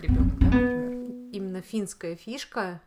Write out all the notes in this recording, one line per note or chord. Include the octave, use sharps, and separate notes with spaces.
B3
C#4
C#4
B3